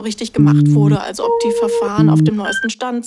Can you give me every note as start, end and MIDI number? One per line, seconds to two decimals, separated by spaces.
0.38 0.95 50
1.23 1.87 70
1.98 2.29 51
2.45 2.66 91